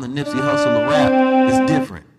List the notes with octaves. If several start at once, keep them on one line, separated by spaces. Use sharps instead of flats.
D4
C4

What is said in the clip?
the Nipsey Hussle of rap is different.